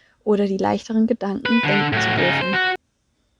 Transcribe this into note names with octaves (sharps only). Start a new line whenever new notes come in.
B4
D3
A2 F#4
C#3 D#4
C5
F#4